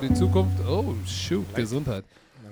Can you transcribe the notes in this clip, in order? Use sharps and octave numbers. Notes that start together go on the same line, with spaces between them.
F#2 B3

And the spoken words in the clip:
die Zukunft. Oh, shoot, Gesundheit.